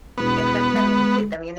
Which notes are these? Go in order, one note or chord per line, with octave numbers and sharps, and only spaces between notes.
E1 B3
G#3